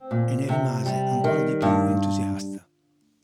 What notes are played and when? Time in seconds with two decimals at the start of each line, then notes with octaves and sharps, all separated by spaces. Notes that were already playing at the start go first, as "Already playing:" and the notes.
Already playing: C4
0.11 A#2
0.49 C3
0.86 G3
1.24 D#3
1.62 G2